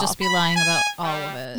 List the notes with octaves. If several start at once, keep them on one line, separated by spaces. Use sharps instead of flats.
B5
G#5
G3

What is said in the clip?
just be lying about all of it.